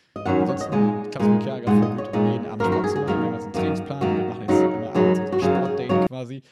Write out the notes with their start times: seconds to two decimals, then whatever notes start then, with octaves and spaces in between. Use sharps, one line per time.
0.16 D#5
0.25 F#2 D#3 F#3 C#4 F#5
0.49 C#5
0.61 D#5
0.72 A#2 G#3 D#4 G#5
1.19 A#2 G#3 D#4
1.67 A#2 G#3 D#4 F#5
1.82 D#5
1.98 C#5
2.13 A#2 G#3 D#4
2.60 F#2 D#3 A#3 A#4
2.72 F#4
2.84 G#4
2.96 G#4
3.07 F#2 D#3 A#3 A#4
3.54 F#2 D#3 A#3
4.01 F#2 D#3 A#3 F#4
4.48 F#2 C#3 F#3 D#4
4.95 F#2 C#3 F#3 D#4 G#4
5.32 F#4
5.42 F#2 C#3 F#3 D#4 G#4
5.55 F#4
5.65 G#4
5.89 C#3 F#3 D#4 C#5